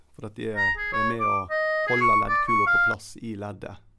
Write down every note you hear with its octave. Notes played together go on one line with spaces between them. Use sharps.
A#5
G#4
C#5
D6
D#5
G#4
C#6
D5
C#6
F5